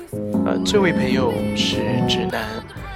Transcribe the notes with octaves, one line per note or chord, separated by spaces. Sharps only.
G#2
F#2
G#2
F#2
F#2
G#2
F#2
G#2
B2
F#3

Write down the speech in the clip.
呃，这位朋友是直男。